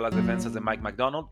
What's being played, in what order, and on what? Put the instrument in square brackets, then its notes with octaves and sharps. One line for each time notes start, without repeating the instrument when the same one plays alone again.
[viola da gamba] A#2 [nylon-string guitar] F#3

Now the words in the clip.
las defensas de Mike McDonald.